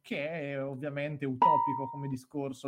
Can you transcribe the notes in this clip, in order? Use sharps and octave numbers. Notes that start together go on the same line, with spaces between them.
A#5 B5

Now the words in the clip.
che è ovviamente utopico come discorso.